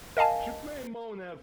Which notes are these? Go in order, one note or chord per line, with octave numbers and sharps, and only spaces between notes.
A#4 D#5 F5 G#5 A5